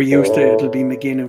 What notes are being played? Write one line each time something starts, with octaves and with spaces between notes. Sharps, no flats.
F#2
G2
A2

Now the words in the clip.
used to. It'll be McGinn in